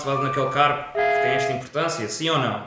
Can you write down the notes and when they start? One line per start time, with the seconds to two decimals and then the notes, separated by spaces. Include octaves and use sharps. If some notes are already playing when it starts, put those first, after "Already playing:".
0.14 D6
0.95 G#4 E5 F5